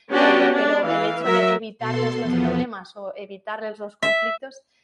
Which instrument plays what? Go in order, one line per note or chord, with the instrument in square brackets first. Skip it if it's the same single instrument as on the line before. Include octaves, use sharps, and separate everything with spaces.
[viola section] B3 C#4 D4 F#4 G4
D4
E3 F5
F#3 A#4 E5
[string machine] B2 A4 C6
E2 F3 B3
[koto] E5